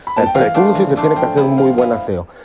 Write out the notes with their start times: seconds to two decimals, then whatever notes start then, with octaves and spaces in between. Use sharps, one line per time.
0.07 B5
0.16 A5
0.26 G5
0.34 E3 F5
0.54 A3 D4 A4 C5
0.75 E3
0.96 A3 D4 A4 C5
1.16 F3 G5
1.37 B3 E4
1.57 F3 F5
1.78 B3 E4 F5